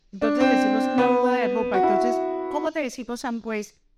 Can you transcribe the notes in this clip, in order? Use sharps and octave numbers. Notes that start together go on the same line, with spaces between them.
D4
C4
B3
F#4
E4